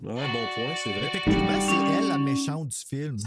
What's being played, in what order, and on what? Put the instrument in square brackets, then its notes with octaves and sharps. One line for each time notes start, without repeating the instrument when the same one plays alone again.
[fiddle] F#4 D5
[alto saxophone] G3 [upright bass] D#4
[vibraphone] C#4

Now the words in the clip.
Ouais, bon point, c'est Mais vrai. techniquement, c'est elle la méchante du film.